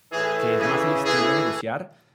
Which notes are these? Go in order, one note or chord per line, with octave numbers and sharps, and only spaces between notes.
A2 E3 G#4
C#3 E3 G#4
A2 E3 G#4